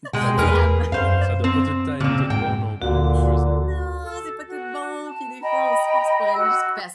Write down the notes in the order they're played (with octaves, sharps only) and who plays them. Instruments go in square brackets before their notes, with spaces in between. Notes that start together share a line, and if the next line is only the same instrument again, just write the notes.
[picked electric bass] B2 [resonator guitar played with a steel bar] G#3 G5
[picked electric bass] E2 A3 [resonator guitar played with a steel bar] G#4 A#4 B4
[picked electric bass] F#2 [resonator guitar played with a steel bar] C5 F5
[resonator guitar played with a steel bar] C4
[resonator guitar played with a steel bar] A#2 C4 [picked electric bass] C#3
[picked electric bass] G#2 [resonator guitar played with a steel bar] G5
[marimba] D2 [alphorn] A#2 [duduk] D3 [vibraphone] F#4
[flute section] A4
F#4
A5
D#5 G5 A#5 B5
F#4 E6